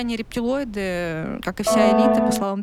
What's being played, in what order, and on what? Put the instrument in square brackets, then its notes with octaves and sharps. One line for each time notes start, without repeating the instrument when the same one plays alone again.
[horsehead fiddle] A3 B3 [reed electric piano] E5 C#6